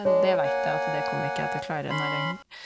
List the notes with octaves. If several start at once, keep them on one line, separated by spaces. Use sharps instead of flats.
G#3 D4 C#5
A#3 F#5 G#5
C#4 B5 C6